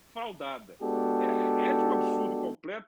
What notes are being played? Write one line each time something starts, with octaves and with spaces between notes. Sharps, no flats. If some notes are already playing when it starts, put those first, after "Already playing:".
G#3 B3 D4 F#4 G4 A4